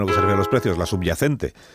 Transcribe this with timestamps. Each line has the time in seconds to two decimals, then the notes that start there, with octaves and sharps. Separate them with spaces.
0.08 E4 G#4 C5